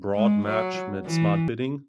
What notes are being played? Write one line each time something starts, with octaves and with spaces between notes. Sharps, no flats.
G#3
F#3
E3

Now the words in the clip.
Broad Match mit Smart Bidding